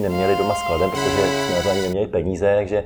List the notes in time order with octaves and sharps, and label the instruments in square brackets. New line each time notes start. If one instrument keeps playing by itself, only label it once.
[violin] F5 [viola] C6
[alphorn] C#3 [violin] E4 [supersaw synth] F#5 B5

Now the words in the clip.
neměli doma skladem, protože jsme na to ani neměli peníze, takže